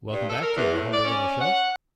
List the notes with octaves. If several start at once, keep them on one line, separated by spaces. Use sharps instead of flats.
G2
A4
A#4
E2
A2
D5
C#4
F#5